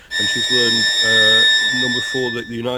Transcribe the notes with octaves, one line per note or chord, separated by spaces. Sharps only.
A6 A#6